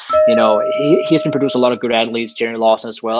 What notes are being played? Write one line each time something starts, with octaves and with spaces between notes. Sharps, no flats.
D#5 E6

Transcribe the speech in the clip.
you know, he he has been produced a lot of good athletes. Jarrion Lawson as well.